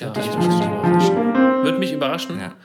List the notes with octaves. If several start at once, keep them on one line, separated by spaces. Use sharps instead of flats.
G#3
F3
G#3
F3
G3
A#3
C4